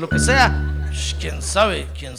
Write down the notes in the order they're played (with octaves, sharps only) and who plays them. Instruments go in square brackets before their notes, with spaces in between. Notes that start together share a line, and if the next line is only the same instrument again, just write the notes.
[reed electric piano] D2 F#6